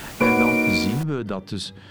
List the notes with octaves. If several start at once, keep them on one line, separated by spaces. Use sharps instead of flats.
A#3 D#4 F#4 B4 C#5 F#5 D7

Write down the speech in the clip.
En dan zien we dat dus